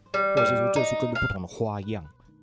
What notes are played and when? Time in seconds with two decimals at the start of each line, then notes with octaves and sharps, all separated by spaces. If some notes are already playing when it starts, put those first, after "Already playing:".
0.14 G3
0.37 G3
0.76 D#4
1.15 F5